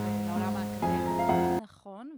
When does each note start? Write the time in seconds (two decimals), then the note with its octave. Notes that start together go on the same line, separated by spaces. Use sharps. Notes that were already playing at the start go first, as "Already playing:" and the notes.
Already playing: G#2
0.36 G#2
0.82 F2 G#5
1.06 A#5
1.19 F5
1.29 F2 F#5